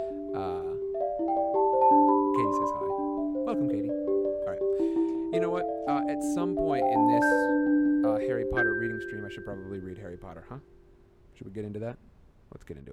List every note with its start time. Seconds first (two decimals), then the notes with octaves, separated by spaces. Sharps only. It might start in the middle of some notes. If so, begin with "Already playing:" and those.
Already playing: G4 E5
0.10 D4
0.29 G4
0.46 G4
0.64 G4
0.82 G4
0.95 E5
1.00 D5 F5
1.19 E4
1.28 G5
1.37 D5
1.54 G4 A5
1.73 C5
1.81 A5
1.91 D4
2.08 G4 B5
2.27 G4
2.36 C6
2.45 D5
2.54 C6
2.62 D5 B5
2.81 G4
2.90 G5
2.98 D4
3.17 D4 E5
3.35 C5
3.53 D4
3.70 B4
3.89 D5
4.07 G4
4.25 D5
4.42 D5
4.61 G4
4.80 E4
4.96 E4
5.15 E4
5.33 A4 E5
5.50 A4
5.60 F5
5.69 D5
5.87 D4 G5
6.05 D5
6.23 D4
6.40 G4
6.57 G4 E5
6.70 F5
6.78 C5 G5
6.95 D4 A5
7.13 D5
7.22 G6
7.31 B4
7.49 D4
7.67 D4
7.86 D4
8.04 C5
8.22 G4
8.39 G4
8.57 F4 G6